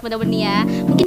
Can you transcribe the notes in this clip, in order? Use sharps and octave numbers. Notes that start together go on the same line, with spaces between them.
C#3 F#3 A#3 C#4 E4
F#3 A#3 D4
C#3 F3 G#3 C4 D#4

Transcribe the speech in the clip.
muda ya. Mungkin